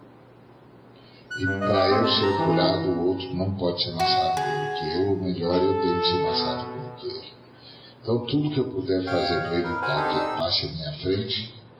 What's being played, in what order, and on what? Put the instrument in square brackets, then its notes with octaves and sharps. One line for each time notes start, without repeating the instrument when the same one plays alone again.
[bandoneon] F#6
G2
D#5
G4
C4
A5
A#5
E3
[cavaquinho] F#4
G#4
[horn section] A4
B2
[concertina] C#5 F5 G5
D#5
A#4 B4
A#4 C5 F#5 G#5
C4 D4 D#4 G4 A4
D#4 E6